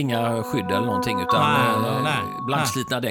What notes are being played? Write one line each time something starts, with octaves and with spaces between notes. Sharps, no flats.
B3
C#6